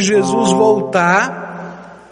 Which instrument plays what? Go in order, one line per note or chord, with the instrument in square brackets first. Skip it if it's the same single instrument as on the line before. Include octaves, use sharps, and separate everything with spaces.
[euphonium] C3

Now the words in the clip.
Jesus voltar